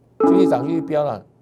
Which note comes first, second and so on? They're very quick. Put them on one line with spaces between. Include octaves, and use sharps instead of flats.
A4 C#4 E4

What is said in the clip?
继续涨，继续飙了，